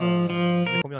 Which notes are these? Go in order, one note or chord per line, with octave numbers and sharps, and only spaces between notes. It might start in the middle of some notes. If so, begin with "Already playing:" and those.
Already playing: F3
F3
A#4